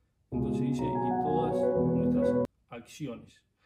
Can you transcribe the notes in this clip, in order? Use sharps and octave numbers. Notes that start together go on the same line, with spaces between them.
C#2 B2 G#3
B1 B2 F#3 A#5
G#5
F#5
B1 B2 F#3 G#5
B4
C#5
B4
E1 E2 B2
C#5
B2 B4